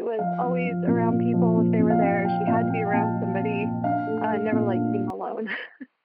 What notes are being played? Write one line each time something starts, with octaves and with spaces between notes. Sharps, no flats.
F3 F5
F3
F3
A#2
A#2
F3
A#2
A#2
F5
A#2 G5
F3 G5
A#2 F5
A#2 G5
G5
A#2 A5
F3
C4
A#2
D4 F5
A3
A3
A#2
D4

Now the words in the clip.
was always around people if they were there. She had to be around somebody. Uh, never liked being alone.